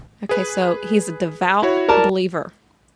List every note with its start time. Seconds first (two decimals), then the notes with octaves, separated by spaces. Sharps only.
0.29 G#4 B4
1.62 E4 F#4 C#5
1.89 A#4 D5 A5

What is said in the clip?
Okay, so he's a devout believer.